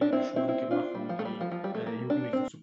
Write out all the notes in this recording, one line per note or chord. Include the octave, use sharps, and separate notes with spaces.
D4
C4 E4
C4 E4
C4 E4
D4 F4
G3
F3
A3
G3
F3
F3
G3
A3
A#3
D4
C4